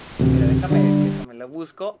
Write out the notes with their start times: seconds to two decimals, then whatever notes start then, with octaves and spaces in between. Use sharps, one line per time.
0.19 A1 D2 C3
0.70 D3 F#3 G3